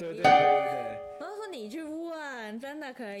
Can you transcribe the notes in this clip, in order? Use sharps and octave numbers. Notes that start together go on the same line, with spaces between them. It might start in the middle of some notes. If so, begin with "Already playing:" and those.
G#4 D5 F#5 G5